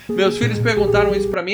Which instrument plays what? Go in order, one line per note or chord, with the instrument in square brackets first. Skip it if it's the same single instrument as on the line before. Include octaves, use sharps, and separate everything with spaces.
[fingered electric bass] A#3 [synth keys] G#4
[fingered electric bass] A#3
A#2
A#2
[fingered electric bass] A#1 [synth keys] G4
[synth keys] G#4
[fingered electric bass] A#1
[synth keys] G4
[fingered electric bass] G3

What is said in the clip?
Meus filhos perguntaram isso pra mim.